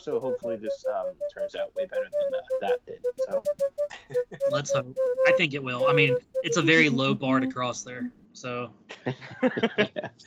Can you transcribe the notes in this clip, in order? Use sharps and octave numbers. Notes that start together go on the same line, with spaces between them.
A#4
C5
B4
D5
C#5
C#5
C5
C#5
D5
D5
D5
C#5
C5
D5
C#5
C5
C5
B4
B4
C5
C#5
D5
C#5
D5
B4
C#5
D5
C#5
C5
B4
C5
C5
B4
A#4
B4
C5
A#4
E4
B3
A#3
G#3
C4
B3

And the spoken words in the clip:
So hopefully this um, turns out way better than uh, that did. So Let's hope. I think it will. I mean, it's a very low bar to cross there. So